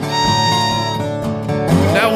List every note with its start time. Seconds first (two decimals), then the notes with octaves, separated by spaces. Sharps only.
0.11 A#5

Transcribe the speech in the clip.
Now